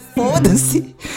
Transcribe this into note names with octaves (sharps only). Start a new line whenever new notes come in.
C4
G#3
D#3
C3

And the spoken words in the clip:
foda-se.